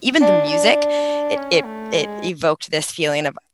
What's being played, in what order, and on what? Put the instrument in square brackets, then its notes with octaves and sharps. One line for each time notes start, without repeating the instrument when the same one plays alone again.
[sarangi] D4
D4
C#4
A3
G#3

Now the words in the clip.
Even the music, it it it evoked this feeling of